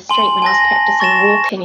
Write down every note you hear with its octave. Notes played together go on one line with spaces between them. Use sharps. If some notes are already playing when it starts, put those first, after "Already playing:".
G#5 C6 F#7
G#5 A5 A#6
C#6 A6 A#6 E7